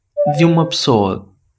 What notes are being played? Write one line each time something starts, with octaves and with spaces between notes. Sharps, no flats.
D5
F#5
C5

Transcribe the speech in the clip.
de uma pessoa